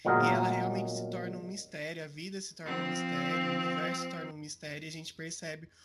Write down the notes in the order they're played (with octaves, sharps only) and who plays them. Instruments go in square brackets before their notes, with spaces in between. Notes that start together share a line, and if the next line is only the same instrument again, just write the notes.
[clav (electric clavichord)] G1 A#2 F#3 G#3 A#4 D#5
[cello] F3 C4